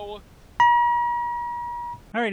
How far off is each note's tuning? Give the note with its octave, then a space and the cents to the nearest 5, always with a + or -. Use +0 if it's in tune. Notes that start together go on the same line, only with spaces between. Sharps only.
A#5 +45